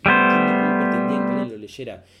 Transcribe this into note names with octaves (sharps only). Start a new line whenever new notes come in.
G3 A3 B3 C5